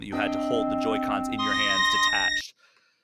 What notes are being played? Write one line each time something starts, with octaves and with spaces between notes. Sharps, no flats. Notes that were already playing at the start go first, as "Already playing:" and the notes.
C4 D4 D#5 G5
C6 D#6 A#6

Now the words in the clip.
that you had to hold the Joy Cons in your hands detached.